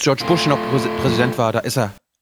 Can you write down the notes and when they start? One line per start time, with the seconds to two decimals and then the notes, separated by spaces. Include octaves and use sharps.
0.21 A3 F4
1.07 G3